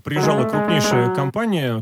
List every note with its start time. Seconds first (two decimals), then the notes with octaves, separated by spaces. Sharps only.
0.16 F#3
0.23 G#3
0.38 A3
0.53 G#3
0.68 G#3
0.84 G#3
0.91 F#3